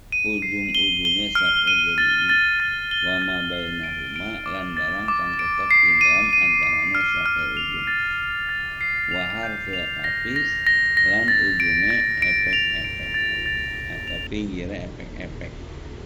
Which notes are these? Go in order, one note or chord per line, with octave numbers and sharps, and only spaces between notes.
D#7
C7
G7
G7
F6
D#7
A6
A6
A6
G7
A6
C7
D7
D7
D6
A6
D6
D7
C7
D#7
D#7
D#7
F6
F6
F7
A6
C7
A6
C7
F7
G6
F7
A#6
A#6
A#6
A#6
A6
D7
A6
D7
F7
D7
A6
A6
A6
F7